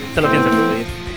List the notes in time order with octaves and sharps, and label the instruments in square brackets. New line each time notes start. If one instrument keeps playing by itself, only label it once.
[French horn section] A3 B3 E4 [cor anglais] C4